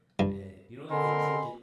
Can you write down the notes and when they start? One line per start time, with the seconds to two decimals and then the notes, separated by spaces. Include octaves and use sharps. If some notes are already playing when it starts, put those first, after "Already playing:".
0.19 G2
0.90 D3 C4 A#4 D#5 G#5 B5 C6